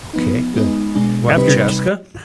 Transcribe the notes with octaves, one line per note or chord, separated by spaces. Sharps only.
F3 B3 D#4
G#3 B3 D#4
B2 G#3 D4
C3 G3 C4 D#4 B4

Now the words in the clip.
Okay, good. What, After Chaska?